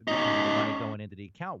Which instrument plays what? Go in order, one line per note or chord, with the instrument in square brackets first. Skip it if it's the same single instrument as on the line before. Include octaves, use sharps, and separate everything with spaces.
[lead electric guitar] C#4 D#4